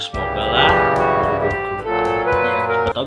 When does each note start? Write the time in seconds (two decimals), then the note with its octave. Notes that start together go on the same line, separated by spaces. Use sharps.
0.12 F#2 C#3 E3 G3 G4
0.55 G4
0.98 F#4
1.41 G4
1.84 A#2 F#3 A4
2.26 B4
2.69 A#4